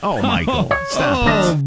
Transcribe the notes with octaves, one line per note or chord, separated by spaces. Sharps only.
C#5
D#2 D#3 G3 D4 D#5